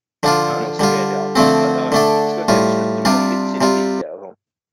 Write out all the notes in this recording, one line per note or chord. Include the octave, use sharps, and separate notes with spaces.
D3 F3 D4 F4
D3 G3 F4
D3 F3 A3 C4
D3 A3 D4
A2 G3 F4
C3 G3 D4 F4
C3 G3 F4